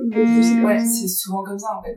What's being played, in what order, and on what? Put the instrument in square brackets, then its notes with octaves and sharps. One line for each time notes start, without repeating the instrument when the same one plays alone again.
[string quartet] A#3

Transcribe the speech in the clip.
c'est ouais, c'est souvent comme ça en fait.